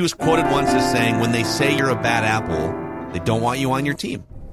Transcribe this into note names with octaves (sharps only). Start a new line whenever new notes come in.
C3 D4 F4
F2 D4 F4
E4 G4
F2
C3 D4 F4
F2
F2
E3
E3
A2
E3 E4 G4
E3
A2
E2 D4 F4
D3
E2
D3 E4 G4
D3
D3
F2
E3
E3
E3
E3
E3